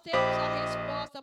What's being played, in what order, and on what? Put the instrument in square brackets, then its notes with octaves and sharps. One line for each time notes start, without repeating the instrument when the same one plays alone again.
[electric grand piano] A#1 D6 D#6 [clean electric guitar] G4 B5 [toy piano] C5 [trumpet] D#5